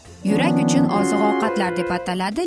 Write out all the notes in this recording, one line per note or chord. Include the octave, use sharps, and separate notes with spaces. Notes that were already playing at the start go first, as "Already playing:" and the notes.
D#3 F3 B3 C#4 D4
C#4 F4 F#4 G#4 C6
F4 B4 C5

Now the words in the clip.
yurak uchun oziq ovqatlar deb ataladi.